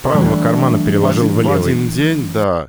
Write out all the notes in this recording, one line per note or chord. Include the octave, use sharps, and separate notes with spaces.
E3 F#3 G3 A3 D4 E4